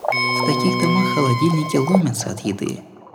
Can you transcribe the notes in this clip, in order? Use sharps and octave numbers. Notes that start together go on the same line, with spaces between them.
B2 C6 C#7